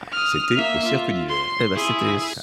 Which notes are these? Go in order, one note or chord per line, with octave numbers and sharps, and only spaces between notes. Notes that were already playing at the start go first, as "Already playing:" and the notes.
D#6 F6
A#3 E5
F4
C6
E4 G#4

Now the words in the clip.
C'était au Cirque d'hiver. Eh ben, c'était